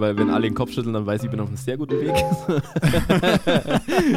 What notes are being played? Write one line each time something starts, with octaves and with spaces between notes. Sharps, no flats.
A3 B3 C4 D4 G4
C3
C4 F4 G4 A4
D#3 C5 G#5